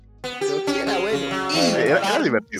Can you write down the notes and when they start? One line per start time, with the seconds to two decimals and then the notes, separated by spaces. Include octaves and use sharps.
0.24 B3
0.41 G4
0.67 C#4
0.87 G#3
1.13 C#3
1.31 F#3
1.54 E2
1.88 A2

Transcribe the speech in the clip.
Doki era bueno. Y Eh, era- divertido.